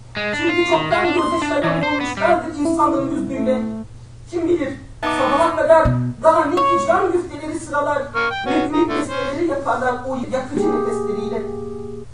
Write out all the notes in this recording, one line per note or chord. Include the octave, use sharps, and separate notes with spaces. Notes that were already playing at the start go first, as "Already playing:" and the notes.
G#3
D4
F4
D#3
G#3
D4
C6
D4
E3
C5
B3
G3
E4
A3
B3 D#4 E5 A5 D6
B2
C#5
A#3 C#6 F6
G5
B3 C#4 F#4
A#5 D#6
D3 A3
C#4 C5
A#3 G4 G#4